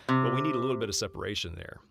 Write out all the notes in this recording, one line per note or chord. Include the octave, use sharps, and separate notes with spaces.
C3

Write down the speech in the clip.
but we need a little bit of separation there.